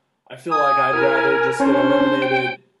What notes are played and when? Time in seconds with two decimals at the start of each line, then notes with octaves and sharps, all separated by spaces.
0.51 G#5 D#6
0.93 E4 A#4
1.60 C#4 D4 C5
2.22 G5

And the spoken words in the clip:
I feel like I'd rather just get eliminated